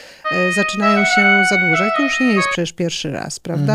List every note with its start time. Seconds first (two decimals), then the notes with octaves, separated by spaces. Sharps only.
0.25 D#5
0.82 E5
0.96 F#5
1.10 F#5
1.52 F#5
1.74 E5
1.95 D#5
2.37 C#5